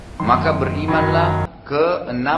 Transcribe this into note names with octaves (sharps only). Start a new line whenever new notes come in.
F#2 D#3 F#3 C6
F#2 D#3 F#3 B5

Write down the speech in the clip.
Maka berimanlah ke 6